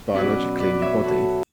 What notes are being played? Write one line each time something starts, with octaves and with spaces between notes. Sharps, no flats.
B2 F#3 C#4 B4 D5
B4 D5
C#5 E5
F#4 A4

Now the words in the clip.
biologically in your body,